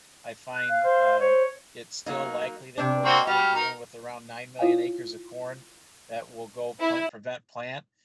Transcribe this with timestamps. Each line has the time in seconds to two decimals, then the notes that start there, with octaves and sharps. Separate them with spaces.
0.54 F#6
0.69 F5
0.83 C5
1.20 C5 C#5
2.06 F#3 A#3 D#4
2.78 C3 D4
3.05 A#3 C4 F#4
3.27 G3 F#4 F6
3.55 D#4 A#4
4.59 E4 F4 C#5 D#5 F5 G#5
6.80 E4